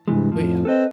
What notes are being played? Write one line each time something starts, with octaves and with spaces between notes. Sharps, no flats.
G2 C3 E3 G#3
F2 A2 F3
C4 A4 B4 D#5